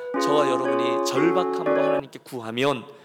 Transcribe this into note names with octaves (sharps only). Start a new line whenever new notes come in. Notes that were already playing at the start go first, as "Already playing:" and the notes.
Already playing: B4
C#4 F4 G#4
C#4 F4 G#4 C#5
C#4 F#4 A4
C#4 F#4 A4 D5
C#5
D5